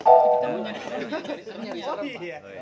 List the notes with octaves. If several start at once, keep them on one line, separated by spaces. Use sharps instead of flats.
B4 D#5 E5 F#5 G5 A5